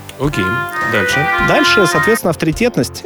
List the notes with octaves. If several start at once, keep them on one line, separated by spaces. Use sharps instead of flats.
F4
D#4
B4
G4
G4
F4
F4
F4
D#4